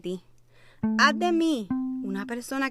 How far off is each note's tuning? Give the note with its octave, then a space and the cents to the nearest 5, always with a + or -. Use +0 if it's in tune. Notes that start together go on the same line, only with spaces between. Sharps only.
A3 -10
C4 -20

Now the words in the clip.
ti. Haz de mí una persona